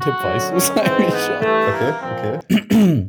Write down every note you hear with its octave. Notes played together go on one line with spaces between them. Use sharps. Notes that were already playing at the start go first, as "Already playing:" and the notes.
Already playing: F#4
F#2 D3 F#3
C#4
G#2 E3 C4
B3
G2 E3 A3
A#3
A#2 F3 C4